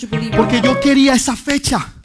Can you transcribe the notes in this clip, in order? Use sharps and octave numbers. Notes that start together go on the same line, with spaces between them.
D#3
C3 D#4
C#5